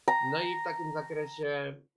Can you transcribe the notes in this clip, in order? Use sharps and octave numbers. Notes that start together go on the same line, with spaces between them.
A#5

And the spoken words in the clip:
No i w takim zakresie